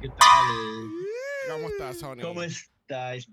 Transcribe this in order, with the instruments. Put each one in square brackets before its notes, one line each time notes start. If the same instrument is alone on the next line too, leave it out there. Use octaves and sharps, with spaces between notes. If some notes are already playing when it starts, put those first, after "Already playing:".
[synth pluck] B5 C6 D6 D#6 A6 A#6